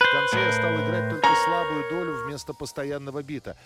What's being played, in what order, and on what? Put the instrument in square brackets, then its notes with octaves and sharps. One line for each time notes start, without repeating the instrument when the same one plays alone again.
[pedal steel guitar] B4 C5
[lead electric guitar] A2 A#4
[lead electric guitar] A#4 C#5 [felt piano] A#5